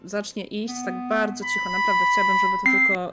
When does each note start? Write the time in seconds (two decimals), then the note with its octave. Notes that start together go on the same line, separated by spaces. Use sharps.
0.68 B3
1.43 B5
2.66 C4 C7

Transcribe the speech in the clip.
zacznie iść, tak bardzo cicho, naprawdę chciałabym, żeby to tylko